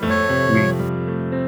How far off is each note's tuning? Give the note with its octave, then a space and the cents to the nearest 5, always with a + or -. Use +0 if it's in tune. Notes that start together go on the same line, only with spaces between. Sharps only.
C#5 -10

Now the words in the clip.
língua.